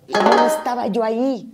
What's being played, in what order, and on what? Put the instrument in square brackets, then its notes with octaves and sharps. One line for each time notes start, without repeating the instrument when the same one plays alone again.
[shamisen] G#4
F#3
D4
G#4
D#4